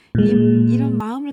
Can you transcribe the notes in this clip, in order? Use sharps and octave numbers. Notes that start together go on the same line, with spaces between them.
A#2 G#3